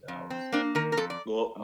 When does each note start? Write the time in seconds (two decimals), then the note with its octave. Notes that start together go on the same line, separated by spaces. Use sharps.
0.08 F2
0.30 C4
0.52 A#3 D4
0.75 D#3 A#4
0.92 A#4
0.97 F2 A4
1.10 D5